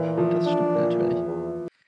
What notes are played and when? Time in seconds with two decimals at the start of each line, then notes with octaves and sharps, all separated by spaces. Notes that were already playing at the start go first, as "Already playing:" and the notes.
Already playing: A#2 E3
0.18 F3 A3
0.45 D4
0.73 A#2
1.00 E2
1.27 E2